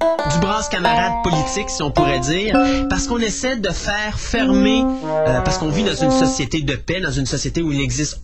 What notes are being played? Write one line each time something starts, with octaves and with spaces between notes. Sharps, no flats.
E4
D4
A#3
C4
F4
C#4 C5 F#5 E6 E7
C4
D#3
F#3
G2
C4